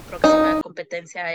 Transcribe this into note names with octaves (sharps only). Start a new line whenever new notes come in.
D#4